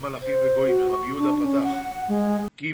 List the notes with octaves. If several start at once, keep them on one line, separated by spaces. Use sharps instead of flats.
C5
F#4
C#6
D4
C#4
F#5
G#3